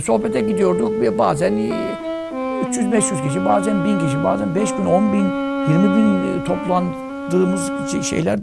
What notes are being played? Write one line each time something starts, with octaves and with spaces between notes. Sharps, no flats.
A4
G#4
E4
E4
C4
B3
C4
C#4
C4
C4
C#4
D4
C4
C#4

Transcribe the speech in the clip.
sohbete gidiyorduk bazen e, 300-500 kişi, bazen 1000 kişi, bazen 5000, 10 bin, 20 bin e, toplandığımız şeyler